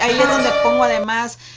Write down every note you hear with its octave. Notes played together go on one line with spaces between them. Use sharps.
A3
C#4
D#5
D5